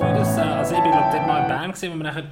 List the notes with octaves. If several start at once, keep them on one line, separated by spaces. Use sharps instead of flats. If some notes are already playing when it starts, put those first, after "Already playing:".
A1 A2 E3 B3 C#5
E5
A5
G5
G5
F#5